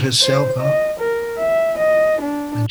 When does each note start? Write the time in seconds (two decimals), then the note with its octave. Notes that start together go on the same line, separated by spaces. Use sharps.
0.21 C5
0.60 D#5
0.99 A#4
1.39 E5
1.78 D#5
2.21 D4